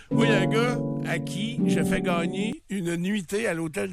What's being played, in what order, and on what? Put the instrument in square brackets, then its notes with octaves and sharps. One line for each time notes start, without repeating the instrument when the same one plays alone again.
[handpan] D3 E3 G3 A#3 C#4 B4
F#3 G#3 B3 D4 G4